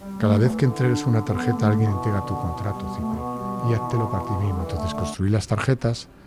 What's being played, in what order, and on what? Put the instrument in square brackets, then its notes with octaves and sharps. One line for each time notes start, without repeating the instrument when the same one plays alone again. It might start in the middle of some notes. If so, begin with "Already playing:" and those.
Already playing: [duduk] G3
[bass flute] A3
A3
[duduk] E3
[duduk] D3 [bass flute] E3
[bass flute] D4
D4
B3
A3
[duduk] B2 [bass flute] E3
[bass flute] D3
E3
G3
A3
[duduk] D3
[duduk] B2 [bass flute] B3
[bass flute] G3
D3
E3
E3
[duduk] D3 [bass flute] G3
[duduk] E3
[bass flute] D3
[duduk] A3
[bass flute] D3
[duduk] A3